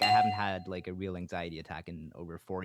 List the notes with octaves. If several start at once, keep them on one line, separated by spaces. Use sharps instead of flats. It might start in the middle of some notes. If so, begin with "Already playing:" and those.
F#5 F7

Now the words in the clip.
I haven't had like a real anxiety attack in over four